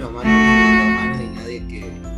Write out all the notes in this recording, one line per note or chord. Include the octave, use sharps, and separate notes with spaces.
A3 F#4